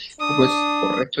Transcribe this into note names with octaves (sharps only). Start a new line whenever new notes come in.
D4 D#6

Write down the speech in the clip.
como es correcto.